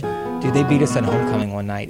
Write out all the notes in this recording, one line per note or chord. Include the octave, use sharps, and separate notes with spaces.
F3 G#4
B3
F#2 G#4
F#4
B2 F4
B2 F#4
A#4
B2 G#4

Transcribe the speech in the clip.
good? Dude, they beat us on homecoming one night.